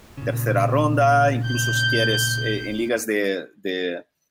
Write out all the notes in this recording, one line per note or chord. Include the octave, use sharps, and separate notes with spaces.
A#2 C#3
G6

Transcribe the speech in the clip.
tercera ronda, incluso si quieres en ligas de, de,